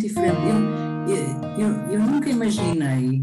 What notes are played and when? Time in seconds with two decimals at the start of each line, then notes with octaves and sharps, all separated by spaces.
0.16 F4
0.27 D#3 A#3 D#4
1.43 D#4
2.57 B2 G#3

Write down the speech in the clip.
diferente. Eu, eu, eu nunca imaginei